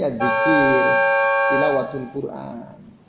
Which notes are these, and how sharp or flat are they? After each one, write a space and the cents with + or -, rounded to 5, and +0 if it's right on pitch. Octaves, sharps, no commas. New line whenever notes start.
A4 +30 C#5 +0 G5 +25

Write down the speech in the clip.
ya zikir, tilawatul Quran,